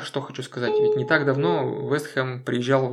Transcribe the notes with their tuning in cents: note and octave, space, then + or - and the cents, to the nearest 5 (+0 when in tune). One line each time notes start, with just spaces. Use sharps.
G#4 +40